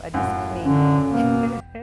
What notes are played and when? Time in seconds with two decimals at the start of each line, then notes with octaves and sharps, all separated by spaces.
0.14 F#2 A2 F4 F#5
0.64 D3 C#4
1.10 B2 A#3